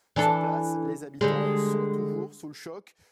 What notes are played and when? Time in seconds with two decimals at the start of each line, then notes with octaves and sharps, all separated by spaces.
0.16 E3 D4 A4
1.21 D3 G3 G#3